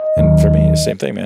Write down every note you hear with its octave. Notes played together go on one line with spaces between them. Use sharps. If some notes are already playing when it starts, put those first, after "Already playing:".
Already playing: D#5
D#2 D#3 F#3